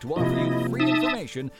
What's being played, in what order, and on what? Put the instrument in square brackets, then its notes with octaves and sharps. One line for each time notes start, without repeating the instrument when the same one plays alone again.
[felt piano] C3 F3 [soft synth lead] A#3 [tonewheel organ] E4 D#5
[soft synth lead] D#4 [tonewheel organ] E5 A5 D#6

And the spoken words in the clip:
to offer you free information